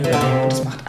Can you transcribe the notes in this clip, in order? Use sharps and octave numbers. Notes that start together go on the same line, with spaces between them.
E3
D3
C3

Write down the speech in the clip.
übernehmen und das macht